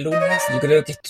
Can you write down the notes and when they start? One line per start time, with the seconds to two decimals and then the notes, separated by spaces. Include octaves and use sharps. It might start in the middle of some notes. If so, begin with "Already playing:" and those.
0.11 D#5
0.21 C#5
0.30 A#5
0.39 D5